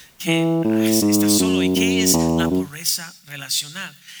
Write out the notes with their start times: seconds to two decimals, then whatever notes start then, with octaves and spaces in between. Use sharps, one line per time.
0.27 E3
0.65 A2
1.02 G#2
1.39 F#2
1.76 F#2
2.13 E2
2.51 F#2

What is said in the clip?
que estás solo. ¿Y qué es la pobreza relacional?